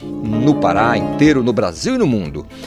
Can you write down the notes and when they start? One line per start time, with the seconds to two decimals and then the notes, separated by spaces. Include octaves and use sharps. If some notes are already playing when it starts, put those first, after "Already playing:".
Already playing: D3 F3 G#3 C#4
0.33 D3 F3 G#3 C#4 D#5
0.56 D5
0.77 D3 F3 G#3 C#4 D#5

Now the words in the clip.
no Pará inteiro, no Brasil e no mundo.